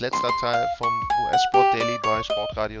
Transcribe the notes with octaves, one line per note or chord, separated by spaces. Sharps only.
C6
C6
F5
C#6
G#5
F#5
G4
D5
C#5
D#5